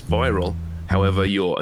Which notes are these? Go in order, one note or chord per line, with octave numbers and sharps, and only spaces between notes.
E2
F#2